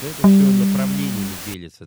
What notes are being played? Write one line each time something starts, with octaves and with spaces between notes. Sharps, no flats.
G3